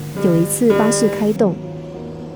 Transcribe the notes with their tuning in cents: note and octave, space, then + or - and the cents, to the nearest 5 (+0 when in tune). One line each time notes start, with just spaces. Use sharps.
G3 +35
G3 +35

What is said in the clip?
有一次巴士开动，